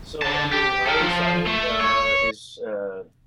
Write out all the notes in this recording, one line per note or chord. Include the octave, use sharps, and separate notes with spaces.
D3 A5
G4
A4 A#4
F3
A3
C#5